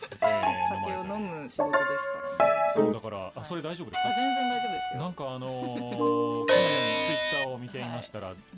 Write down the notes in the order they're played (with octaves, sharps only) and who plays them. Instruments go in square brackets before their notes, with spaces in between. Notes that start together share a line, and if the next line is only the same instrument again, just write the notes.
[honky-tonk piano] E5 F5 B5
G#5 A5
D4 C#5 A5
C#5 C6 F6 A6
D5 E5 G#5 E6
G#3 A3 D#4
[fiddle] F#5
[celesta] D4 A#4 C6
[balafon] C5 D5 [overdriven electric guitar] D#5 B5